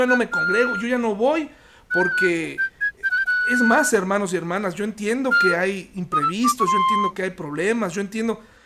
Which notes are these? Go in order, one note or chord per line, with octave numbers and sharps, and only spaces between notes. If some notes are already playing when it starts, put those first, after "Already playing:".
F#6
F6
F#6
G6
F#6
G6
G#6
G6
F#6
G6
F#6
F6
D#6
E6
D6
C#6
C6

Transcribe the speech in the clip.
ya no me congrego, yo ya no voy, porque es más, hermanos y hermanas, yo entiendo que hay imprevistos, yo entiendo que hay problemas, yo entiendo,